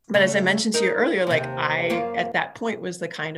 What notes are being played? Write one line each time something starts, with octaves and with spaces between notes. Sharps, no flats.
C#3 A3
D#4 A#4
D#2 C3
F#2 A#3 F4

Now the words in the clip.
But as I mentioned to you earlier, like I at that point was the kind